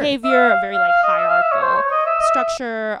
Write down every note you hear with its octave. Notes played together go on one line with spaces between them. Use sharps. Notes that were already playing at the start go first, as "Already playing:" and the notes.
E5
F5
F5
F5
D#5
E5
F5
E5
C#5
C5
C#5
D#5
E5
D#5
E5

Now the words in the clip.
behavior, a very like hierarchical structure.